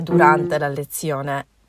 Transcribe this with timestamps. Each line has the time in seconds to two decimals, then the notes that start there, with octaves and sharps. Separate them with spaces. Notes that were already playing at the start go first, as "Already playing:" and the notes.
0.11 F3